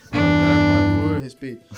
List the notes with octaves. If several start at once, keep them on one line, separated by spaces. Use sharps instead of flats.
E2 G2 E3 D4